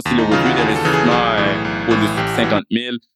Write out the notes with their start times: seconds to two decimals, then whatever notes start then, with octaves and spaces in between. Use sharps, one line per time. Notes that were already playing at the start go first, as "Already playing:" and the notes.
0.06 D#2
0.18 D#4
0.31 C#3 E3 F4
0.46 F#4
0.58 D#2 G#4
0.76 A4
0.85 C#3 E3
0.93 G#4
1.11 B1 G#4
1.38 A2 E3
1.65 B1
1.91 A2 E3
2.17 A1 G4
2.34 F#4
2.43 E3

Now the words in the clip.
Si le revenu d'investissement est au-dessus de 50 000,